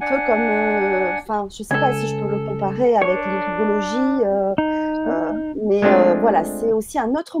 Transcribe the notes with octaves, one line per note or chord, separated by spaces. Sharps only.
D4 F#5 G#5
C#2 A4 G#5
D4 C#5
D#4
G#3 A3 C4 D4 F4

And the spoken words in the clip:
peu comme, enfin, je ne sais pas si je peux le comparer avec l'irrigologie. Euh, mais euh, voilà, c'est aussi un autre